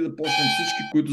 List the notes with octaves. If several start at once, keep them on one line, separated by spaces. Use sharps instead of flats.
G5 G#5